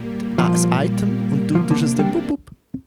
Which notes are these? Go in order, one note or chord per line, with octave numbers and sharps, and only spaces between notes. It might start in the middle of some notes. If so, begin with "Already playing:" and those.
Already playing: A#2 G3 A#3
F3
C3 F3 A#3 D4
D3
G3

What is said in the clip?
das Item und du tust es dann bup, bup.